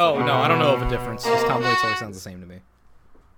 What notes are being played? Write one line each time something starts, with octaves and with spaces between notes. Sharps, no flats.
B2
A#3
F#4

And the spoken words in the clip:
Oh like, no, I don't know of a difference. Just Uh, Tom Waits always sounds the same to me.